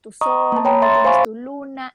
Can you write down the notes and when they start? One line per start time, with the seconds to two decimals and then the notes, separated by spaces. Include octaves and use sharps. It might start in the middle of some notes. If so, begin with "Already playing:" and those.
0.21 D#5 A#5 C#6 D#6
0.52 A#3 A5
0.65 C#5 G5 A#5 B5
0.82 E5 C6 A6
1.05 C5 F5 G#5 B5 C#6